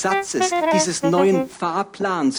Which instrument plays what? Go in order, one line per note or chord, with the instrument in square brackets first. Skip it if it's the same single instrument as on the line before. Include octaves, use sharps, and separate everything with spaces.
[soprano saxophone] G4
F#4
F4
D#4
E4
D#4
C#4
C#4
C4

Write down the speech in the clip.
Satzes, dieses neuen Fahrplans